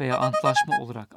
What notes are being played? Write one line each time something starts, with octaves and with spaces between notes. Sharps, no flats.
D#5
D#5
D#5
D#5
G#5
G#5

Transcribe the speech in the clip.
veya antlaşma olarak